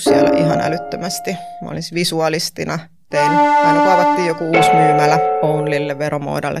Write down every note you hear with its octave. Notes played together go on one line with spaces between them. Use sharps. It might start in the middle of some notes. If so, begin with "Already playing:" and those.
C#4 D4 E4 G#4 F5
F5
D4
A4 C5 C#5 F#5